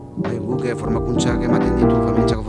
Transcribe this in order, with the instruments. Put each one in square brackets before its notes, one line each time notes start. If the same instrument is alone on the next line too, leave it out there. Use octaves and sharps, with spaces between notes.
[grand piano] G2 E3 G3 C#4
D3 A#3 E4 G4
D3 A#3 E4 G4
E3 G3 B3 D4
E3 G3 B3 D4
A#2 A#3 E4 G4
A#2 A#3 E4 G4